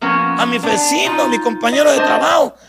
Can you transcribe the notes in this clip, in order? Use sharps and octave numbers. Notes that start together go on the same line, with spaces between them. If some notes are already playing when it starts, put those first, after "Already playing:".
F3 A#3 B3 C#4
B3 D4
D#4 F4
D#5
D4 C5 D#5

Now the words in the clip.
A mi vecino, a mi compañero de trabajo.